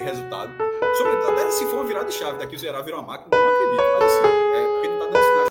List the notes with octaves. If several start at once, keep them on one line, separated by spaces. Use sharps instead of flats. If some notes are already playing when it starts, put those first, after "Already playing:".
Already playing: F#4
A4
B4
A4
G#4
B4
C#5
A4
G#4
B4